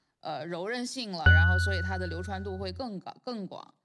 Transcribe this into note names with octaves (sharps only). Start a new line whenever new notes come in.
F2 F#6